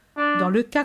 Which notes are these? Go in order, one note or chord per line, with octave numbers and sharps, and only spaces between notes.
D4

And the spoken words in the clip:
Dans le cas